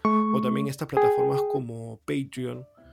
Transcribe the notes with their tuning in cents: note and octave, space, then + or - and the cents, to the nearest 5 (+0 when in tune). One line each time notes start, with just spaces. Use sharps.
A3 -40 C#6 +0
G#4 +0 G5 -10